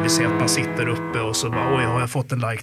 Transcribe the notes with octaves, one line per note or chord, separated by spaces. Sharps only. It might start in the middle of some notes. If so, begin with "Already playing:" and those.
Already playing: G#2 E3
G#2
E3
E2
E2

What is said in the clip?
Vi säger att man sitter uppe och så bara, oj, har jag fått en like